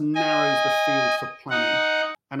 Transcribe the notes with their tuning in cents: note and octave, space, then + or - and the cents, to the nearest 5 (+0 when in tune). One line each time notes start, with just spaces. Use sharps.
D#5 +5 G#5 -25
D#4 +0 F#5 +0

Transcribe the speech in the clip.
narrows the field for planning. And